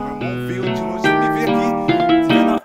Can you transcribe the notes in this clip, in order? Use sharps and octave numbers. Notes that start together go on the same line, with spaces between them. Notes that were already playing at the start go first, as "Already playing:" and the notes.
Already playing: G#3 B3
B2
F#3 A3
D#3 G4 G5
G3 A#3
E3 F4 F5
F5
E4 E5
G3 A#3 D#4 D#5